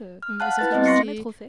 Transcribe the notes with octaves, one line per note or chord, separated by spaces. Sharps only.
F6
F5 F#5 A5 F#6
E4 B4 A6
B3 C4 D#5
C6 C#6 A#6 C7 C#7